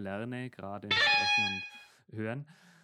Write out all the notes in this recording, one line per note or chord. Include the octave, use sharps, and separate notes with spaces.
A4
A#4
D5
G#5